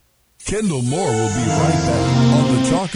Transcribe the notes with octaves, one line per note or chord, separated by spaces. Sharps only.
A4 F#5
F2 D#3 E4 F5
C3 A#3 C4
C4